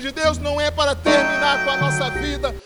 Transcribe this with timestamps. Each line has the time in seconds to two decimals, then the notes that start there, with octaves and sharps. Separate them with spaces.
0.24 E2
1.06 F#3 A3 D#4 A4 G5 C#6 A#6 E7
1.81 D3
2.14 B1 G4 A#6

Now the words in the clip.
de Deus não é para terminar com a nossa vida,